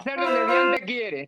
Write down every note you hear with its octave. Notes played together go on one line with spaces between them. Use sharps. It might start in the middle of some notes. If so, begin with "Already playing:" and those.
F4
E4 C5
F4 C5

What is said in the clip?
que ser donde Diante quiere.